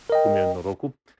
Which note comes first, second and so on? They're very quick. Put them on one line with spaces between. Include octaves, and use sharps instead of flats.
A#4 D#5 G5